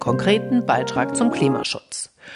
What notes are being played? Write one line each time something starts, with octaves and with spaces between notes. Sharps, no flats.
C3 G3 A#3 C5
A#4
C#4
C#4
D#4
F4
G#4